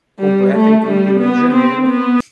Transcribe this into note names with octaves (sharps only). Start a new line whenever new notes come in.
G3
A3
G3
B3
C4
B3